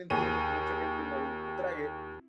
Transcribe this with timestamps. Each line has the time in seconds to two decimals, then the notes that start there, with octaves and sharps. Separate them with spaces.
0.10 D#2 G#4 D#7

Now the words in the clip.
entiendo que mucha gente no lo trague